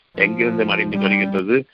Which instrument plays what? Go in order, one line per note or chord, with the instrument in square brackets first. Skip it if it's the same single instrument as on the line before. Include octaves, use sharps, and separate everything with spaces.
[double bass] F3
G3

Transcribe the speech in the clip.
எங்கிருந்து மறைந்து வருகின்றது